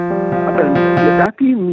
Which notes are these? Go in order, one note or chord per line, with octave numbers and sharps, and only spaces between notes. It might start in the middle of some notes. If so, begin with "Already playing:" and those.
Already playing: F3
G3
F3
G3
F3
F3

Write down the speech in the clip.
אבל ידעתי